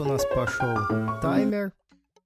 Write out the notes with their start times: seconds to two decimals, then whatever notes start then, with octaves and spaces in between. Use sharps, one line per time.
0.05 G#4
0.19 C#5
0.31 C5
0.47 F6
0.60 G5
0.76 D6
0.90 A2
1.08 C#6
1.24 C#3
1.36 C4